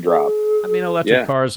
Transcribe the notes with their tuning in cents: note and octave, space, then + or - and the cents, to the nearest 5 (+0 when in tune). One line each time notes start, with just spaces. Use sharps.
G#4 +40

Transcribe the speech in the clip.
drop. I mean, electric yeah. cars